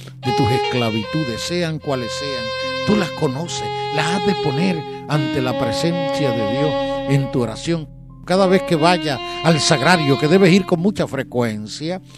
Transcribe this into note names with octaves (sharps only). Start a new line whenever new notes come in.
G#4
A#4
C5
C5
G#4
D#4
C#4
C#4
C#4
D#4
F4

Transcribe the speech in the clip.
de tus esclavitudes, sean cuales sean. Tú las conoces, las has de poner ante la presencia de Dios en tu oración cada vez que vaya al sagrario, que debes ir con mucha frecuencia,